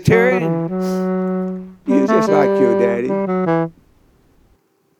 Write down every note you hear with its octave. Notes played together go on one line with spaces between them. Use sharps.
F#3
F#3
E3
F#3
G3
A3
G3
G3
F#3
E3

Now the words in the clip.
Terry, you just like your daddy.